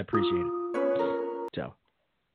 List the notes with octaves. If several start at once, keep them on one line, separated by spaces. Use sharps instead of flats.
F4 D#6
C#4 B4 C#5
A#4